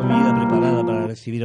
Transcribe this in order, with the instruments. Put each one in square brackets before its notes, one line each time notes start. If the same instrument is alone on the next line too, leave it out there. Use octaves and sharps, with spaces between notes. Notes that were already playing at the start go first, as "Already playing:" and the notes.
Already playing: [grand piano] C3 E3 G3
A#3
F3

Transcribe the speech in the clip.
mi vida preparada para recibir